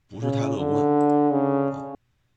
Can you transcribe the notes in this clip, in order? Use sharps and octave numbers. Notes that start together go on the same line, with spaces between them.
C#3
D3
C#3